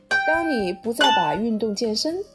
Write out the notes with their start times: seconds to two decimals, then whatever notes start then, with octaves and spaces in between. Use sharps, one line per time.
0.11 G5
1.01 A5 F#6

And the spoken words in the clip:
当你不再把运动健身，